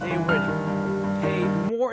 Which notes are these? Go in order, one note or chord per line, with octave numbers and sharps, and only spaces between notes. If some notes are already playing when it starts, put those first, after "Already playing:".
Already playing: G1 G2 E3 F#6
E3
G2 F6
D#3
G2
G3
G2
D#3
G2